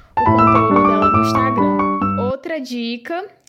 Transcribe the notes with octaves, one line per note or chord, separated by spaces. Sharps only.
A5
A2 B5
E6
D6
C#6
G3 D4
C#6
D6
E6
A2 D6
C#6
G3 D4 B5
C#6
G2 E6